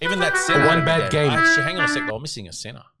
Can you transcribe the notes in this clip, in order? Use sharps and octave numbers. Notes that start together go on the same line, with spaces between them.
B4
G4
F#4
E4
E4
D4